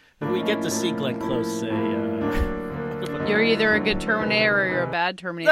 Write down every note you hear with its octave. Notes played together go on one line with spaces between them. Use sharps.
A2 F3 A#3 D4
C#4
D#4
E4
F4
A2 F3 A#3 F4
A2 F3 A#3 E4
A2 F3 A#3 E4
D2 D3 F#3 A#3 D4
D2 D3 F#3 A#3
D4
D2 D3 F#3 A#3 D#4
E4
F4
D2 D3 F#3 A#3
C5
D2 C3 D#3 G#3 B4
C3 D#3 G#3 B4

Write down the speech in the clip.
we get to see Glenn Close say. Uh, what- what- You're either a good Terminator or you're a bad Terminator.